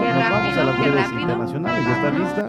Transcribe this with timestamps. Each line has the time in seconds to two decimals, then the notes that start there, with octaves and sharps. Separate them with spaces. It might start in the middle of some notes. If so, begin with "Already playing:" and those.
Already playing: C4 F4
0.11 F3
0.33 C2
0.55 C4
0.78 C3
1.00 C3
1.22 F3
1.44 C4
1.66 C2 E4
1.89 C2
2.10 C4 D4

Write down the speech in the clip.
Qué Nos vamos a las breves rápido. internacionales. ¿Ya está lista?